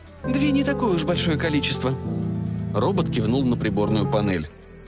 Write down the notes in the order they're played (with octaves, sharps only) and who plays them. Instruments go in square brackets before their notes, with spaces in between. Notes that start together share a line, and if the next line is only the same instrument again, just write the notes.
[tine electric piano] D2 D3 G3 C4 C5
B4
G#4
F2 C3 F3 A#3 A4
A4
G4
A2 E3 G3 A#3
D2 C3 E3 A3
C#2 C#3 F#3 G#4
G#4